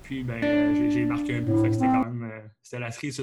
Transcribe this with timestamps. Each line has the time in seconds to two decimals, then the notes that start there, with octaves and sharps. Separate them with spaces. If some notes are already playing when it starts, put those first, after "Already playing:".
0.42 D4
1.46 A2
1.79 C4